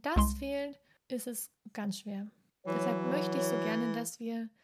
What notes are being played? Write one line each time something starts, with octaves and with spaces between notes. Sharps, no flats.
C2 G#3 C6
E3 F#3 C#5